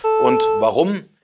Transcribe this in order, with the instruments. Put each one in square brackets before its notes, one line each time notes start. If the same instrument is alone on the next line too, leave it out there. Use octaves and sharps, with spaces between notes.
[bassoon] A4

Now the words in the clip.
und warum